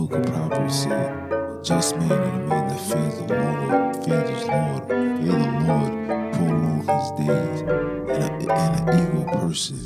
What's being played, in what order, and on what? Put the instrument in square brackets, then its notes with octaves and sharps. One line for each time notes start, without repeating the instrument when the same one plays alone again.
[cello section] B2 [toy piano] G4 A#4 C#5 F5
[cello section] C#3 [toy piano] A4 C#5 E5 A5 C#6
[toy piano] D#4 G#4 C#5 E5
E4 A4 C#5
[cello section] D3 [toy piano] A4 C5 E5 G#5
[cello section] F#3 [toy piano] F#4 A4 C#5
[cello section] G3 [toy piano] F#4 A#4 D#5 G5 B5
[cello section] A3 [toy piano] F4 A#4 D5
[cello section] A#3 [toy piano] E4 G#4 B4 D#5
[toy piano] C#4 F#4 B4 D5 G5
[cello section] A#3 [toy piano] G#4 B4 E5
[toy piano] C5 E5 G#5
[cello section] B3 [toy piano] G4 B4 D#5
[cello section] A#3 [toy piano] C#4 F#4 A#4
[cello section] A3 [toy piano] E4 A4 C5 E5 G#5
[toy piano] E4 A4 D5 F#5
D4 F4 A4
A4 D5 G5 A#5
[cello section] D#3 [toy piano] F#4 B4 D5
[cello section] D3 [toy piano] F#4 B4 D5
[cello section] D#3 [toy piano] G4 C5 E5
[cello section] E3 [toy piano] A4 C#5 E5 G5 B5
[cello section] F3 [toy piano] F#4 B4 D#5 F#5
[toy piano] C5 F5 A5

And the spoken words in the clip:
book of Proverbs said, a just man and a man that fears the Lord, fears his Lord, fear the Lord, prolong his days, and, a, and an evil person